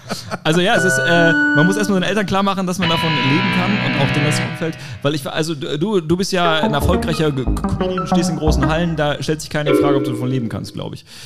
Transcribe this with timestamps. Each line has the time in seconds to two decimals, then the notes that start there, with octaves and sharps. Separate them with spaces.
0.73 C3 F#6
1.15 D4
2.83 B1 B5
6.45 G#4
6.63 A3
6.82 D2
6.93 A#3
7.13 D#6
7.47 G#1
7.64 G3
7.81 F#3
7.98 E6
8.12 F#3
8.47 B1
8.63 D#4
9.66 D4 D#4 F#4 G#4 B4 C#5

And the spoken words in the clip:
Also ja, es ist, äh, man muss erstmal seinen Eltern klar machen, dass man davon leben kann und auch dem ganzen Umfeld. Weil ich, also du, du bist ja ein erfolgreicher Comedian, stehst in großen Hallen, da stellt sich keiner die Frage, ob du davon leben kannst, glaube ich.